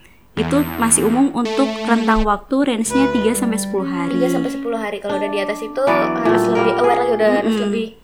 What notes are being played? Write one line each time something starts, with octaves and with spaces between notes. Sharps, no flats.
E2
A3
D2 B4
G3
C#4
D4
E3 F#3 B3 D5
A#2 A3
G3 A#3 A#4
G#4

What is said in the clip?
itu masih umum untuk rentang waktu range-nya 3 sampai 10 hari. 3 sampai 10 hari kalau udah di atas itu harus Ah. lebih aware lagi udah harus lebih